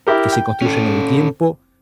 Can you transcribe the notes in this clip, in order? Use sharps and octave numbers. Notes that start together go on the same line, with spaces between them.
E4 G4 A#4
G5
C#4 A4